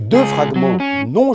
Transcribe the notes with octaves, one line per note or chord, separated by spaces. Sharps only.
C#2 G#4
F#3
C#4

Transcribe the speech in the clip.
deux fragments non